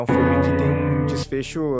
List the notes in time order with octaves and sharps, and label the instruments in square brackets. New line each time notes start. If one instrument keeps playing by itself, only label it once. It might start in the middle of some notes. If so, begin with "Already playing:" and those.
[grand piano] F1 F2 F3 B3 [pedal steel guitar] C#3
[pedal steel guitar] C#3
C#3
D3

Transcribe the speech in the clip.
um filme que tem um desfecho,